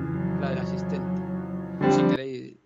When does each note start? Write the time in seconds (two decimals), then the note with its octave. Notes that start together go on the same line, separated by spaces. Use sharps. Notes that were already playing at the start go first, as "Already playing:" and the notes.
Already playing: F2 C#3 E3
0.11 F#3
1.81 D3 F3 G3 C4